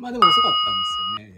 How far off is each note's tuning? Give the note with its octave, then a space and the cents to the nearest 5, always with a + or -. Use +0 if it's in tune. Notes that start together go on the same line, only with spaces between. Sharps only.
D#6 +0